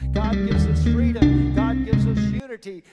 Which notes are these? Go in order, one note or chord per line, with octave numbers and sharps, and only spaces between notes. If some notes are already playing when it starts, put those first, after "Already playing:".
Already playing: C2 C3
G3
G#3
G3
D#2 D3 G3
A#3
C2 C3 D4
C4
D2 C3 G#3
G#3